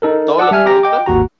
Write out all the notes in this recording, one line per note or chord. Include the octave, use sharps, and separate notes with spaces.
D#4 A4 A#4
D5 F#5 A5 D6 E6
G3 E5 G#5 F6
G4 G5 A#5 A#6
D#5 G5 D6
G#1 D#2 F#4 A#5